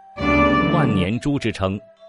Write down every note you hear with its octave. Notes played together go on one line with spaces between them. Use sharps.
D2 C#3 G3 B3 D4 D5
E2 D3 F#3 A3